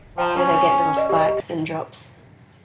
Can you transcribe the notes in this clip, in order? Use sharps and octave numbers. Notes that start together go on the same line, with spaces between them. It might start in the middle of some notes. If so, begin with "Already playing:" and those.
F3 G5 A5 A#5
C#4 B4
B4 D5 D#5
G4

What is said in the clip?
so they'll get little spikes and drops